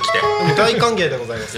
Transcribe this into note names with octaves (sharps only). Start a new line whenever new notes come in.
C#6
E5
C#6
G#4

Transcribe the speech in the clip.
来て。でも大歓迎でございます。